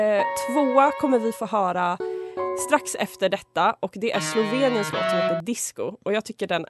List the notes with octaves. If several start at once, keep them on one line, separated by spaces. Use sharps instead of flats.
C#5 A#5
F#4 A4 F#5
F#4 C#5 C6
B5
D#3 D#4
F#3 E5